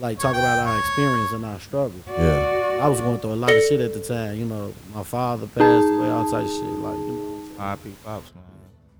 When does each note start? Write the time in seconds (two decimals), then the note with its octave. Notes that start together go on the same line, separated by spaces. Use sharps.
0.19 C#5
0.33 G5
0.66 C#5
2.10 F#4 D5
3.48 A4 D5 A#6 C#7 G7
5.60 D#4 G#4 A5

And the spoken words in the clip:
Like talk about our experience and our struggles. Yeah. And I was going through a lot of shit at the time. You know, my father passed away, all type of shit. Like you know what I'm saying? R.I.P. Pops, man.